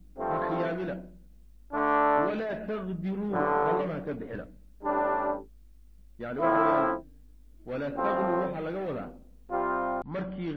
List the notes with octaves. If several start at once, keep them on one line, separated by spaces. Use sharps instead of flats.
G2 F3 A3 C4
D3 A3 D4
A1 G2 D3
A1 A2 G3 D4
A2 F3 C4 E4
A1 A2 F3 C4
C3 G3 C4 F4